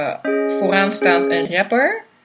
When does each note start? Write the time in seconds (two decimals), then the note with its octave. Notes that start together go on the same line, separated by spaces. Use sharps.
0.25 C#4 G#4 D#5
1.01 C#4 G#4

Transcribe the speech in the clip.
vooraanstaand een rapper.